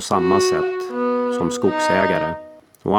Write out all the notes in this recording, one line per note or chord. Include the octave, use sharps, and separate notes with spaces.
F#4
B3
D#4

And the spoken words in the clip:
samma sätt som skogsägare och